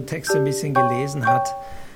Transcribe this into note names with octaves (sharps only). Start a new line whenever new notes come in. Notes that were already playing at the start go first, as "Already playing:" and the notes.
Already playing: G4 D5
G4 D5 A5 E6 G6
C#5 G5 C#6 G6
C#5 G5 C#6 G6